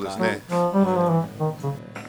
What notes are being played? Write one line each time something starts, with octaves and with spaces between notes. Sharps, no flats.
F#3
F3
G3
F#3
F3
E3
D#3
C#3